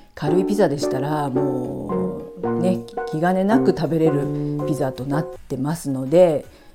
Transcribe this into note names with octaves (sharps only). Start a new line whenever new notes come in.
D4 F#4 A4 D5 G5
D4 F#4 A4 D5 G5
D4 F#4 A4 D5 G5
F#3 A#4 F#5 C6
A#2 A#4 F#5 C6
A#4 F#5 C6
C3 A#4 F#5 C6
D3 F#4 C5 F#5 C6
F#4 C5 F#5 C6
F#4 C5 F#5 C6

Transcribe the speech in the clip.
軽いピザでしたらもうね気兼ねなく食べれるピザとなってますので